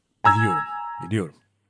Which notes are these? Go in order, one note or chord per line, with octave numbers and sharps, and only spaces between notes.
G#5 A#5 E6 G#6